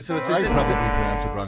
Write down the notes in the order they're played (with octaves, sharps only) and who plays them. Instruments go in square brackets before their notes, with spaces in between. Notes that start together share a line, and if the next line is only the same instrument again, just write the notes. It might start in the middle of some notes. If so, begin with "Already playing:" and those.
[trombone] C4 [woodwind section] C#4 B4
[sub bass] F#1 [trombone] D3 [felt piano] G#3 A#3